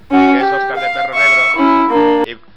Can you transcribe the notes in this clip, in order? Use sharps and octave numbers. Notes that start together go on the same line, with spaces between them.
C#4 F#4
G4
F5
E5 C#6
C#4 E4
A#3 D4